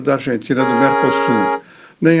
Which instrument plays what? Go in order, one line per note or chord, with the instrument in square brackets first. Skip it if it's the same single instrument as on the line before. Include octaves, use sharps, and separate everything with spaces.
[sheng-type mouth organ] C#4 G#4 A#4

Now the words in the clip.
da Argentina do Mercosul, nem